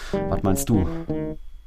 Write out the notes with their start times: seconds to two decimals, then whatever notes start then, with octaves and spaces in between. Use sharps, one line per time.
0.13 F1 D#3 G3
0.47 C#3
0.70 B2 D#3
0.86 E3
1.08 D2 D#3